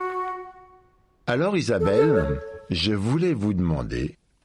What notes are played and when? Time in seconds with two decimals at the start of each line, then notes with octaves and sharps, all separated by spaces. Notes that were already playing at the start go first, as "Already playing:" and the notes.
Already playing: F#4
1.79 A4
1.96 A4
2.15 C#5